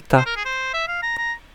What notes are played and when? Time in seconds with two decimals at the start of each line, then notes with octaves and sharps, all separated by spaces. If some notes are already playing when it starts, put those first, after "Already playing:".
0.17 C5
0.26 A#4
0.36 G#4
0.45 C5
0.74 E5
0.88 F5
1.02 A#5
1.18 A#5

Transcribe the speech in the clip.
que está.